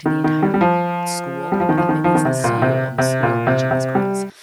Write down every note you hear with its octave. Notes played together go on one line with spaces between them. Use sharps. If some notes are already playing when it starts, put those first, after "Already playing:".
D#3
D#3
G3
G3
F3
G3
F3
D#3
F3
D#3
F3
D#3
C3
A#2
C3
C3
A#2
C3
C3
G3